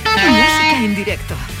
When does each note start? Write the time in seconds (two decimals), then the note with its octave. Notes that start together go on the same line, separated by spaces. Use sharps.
0.06 A4
0.17 G3
0.28 D#4